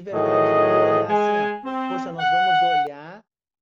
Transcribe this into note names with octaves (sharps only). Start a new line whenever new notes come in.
A2 D#3 F#3 G#4 D#5
G#3 G#5
C4
F#5